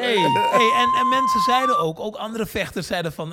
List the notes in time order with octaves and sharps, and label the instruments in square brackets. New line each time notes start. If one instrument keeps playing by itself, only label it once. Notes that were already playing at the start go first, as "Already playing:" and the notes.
[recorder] A#5
C6
D6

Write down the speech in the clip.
Hey, hey, en, en mensen zeiden ook, ook andere vechters zeiden van...